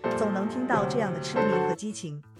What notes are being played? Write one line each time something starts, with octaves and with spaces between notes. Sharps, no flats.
A#1 A#2 G3 A4 C5
D2 C3 F#3 C4
G2 D3 F#3 A4 C5
F#4 A4